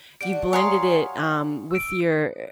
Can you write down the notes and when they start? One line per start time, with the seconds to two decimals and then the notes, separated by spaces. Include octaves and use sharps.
0.21 G3 D4 F#4 D7
0.53 C#5 F5 G#5 A#5 C6 D#6
1.71 E6 D7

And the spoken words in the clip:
you've blended it um, with your